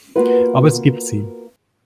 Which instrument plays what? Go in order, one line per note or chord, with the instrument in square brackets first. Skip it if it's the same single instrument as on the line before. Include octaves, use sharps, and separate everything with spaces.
[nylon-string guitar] A#3 B3 F4 F#4 B4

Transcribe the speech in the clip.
Aber ja. es gibt sie.